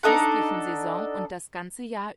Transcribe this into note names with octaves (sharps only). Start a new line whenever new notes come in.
D4 D#4 A4 F#5